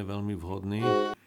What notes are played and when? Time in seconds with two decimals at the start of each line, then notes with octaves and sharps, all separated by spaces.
0.81 G#2 F#4